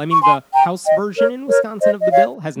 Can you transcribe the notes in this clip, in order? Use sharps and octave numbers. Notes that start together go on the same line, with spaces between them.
C#6
G#5 C6
G5 A#5
D#5 G5
A#4 C#5
A#4 C#5
C5 D#5
D#5
C#5 F5